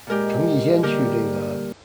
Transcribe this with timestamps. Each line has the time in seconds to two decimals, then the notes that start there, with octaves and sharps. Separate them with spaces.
0.07 A#2 G#3 G4 A#4
0.83 D3 G3 A#3 G4 A#4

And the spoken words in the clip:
程继先去这个